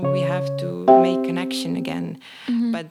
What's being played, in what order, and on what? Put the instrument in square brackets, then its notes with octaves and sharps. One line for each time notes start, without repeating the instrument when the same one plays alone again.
[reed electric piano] C#3 C#5
[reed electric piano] C4 [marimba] G4 E5 G5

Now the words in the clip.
we have to make an action again. But